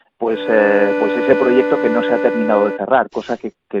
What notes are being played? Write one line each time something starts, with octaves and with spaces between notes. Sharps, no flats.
D4 B4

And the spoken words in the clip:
pues eh, pues ese proyecto que no se ha terminado de cerrar cosa que, que